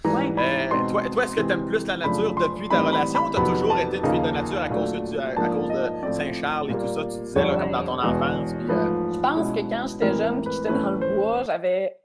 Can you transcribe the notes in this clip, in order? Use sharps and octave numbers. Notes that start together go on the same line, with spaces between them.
G#2 E3 G3 A#5
B5
B2 G#3 C4 D#4 C6
C3 E3 G#3 C4
F#2 C#3 F3 A3 D4 B5
C6
A2 E3 G3 C4 D#4 B5
B5
B5
F2 C3 D#3 F#3 B3 B5
A5
D#2 C#3 F3 A#3 D#4
A#2 F#3 A3 D4
G#2 F3 A#3 D4 A5
D#5
A2 F3 A3 C4 D5
A#2 G3 A#3
F2 D3 G3 C#5
E2 B2 G#3
G#2 F3 A3 B4
B2 G#3 C#4 E4
A2 E3 G#3 C4 E4 A#4
A#4
B4
A2 E3 A3 C#4 B4
C5